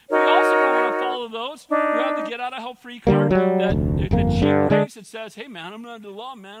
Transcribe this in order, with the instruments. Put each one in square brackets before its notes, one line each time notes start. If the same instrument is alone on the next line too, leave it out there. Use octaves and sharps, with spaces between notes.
[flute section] D#4 F#4 A#4 C#5
D4 D#4
[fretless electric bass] D3 D#3 G3 A#3
F#3 G3
F1 D2
G1 F2 A#3
G2 D3
D3 G#3 D4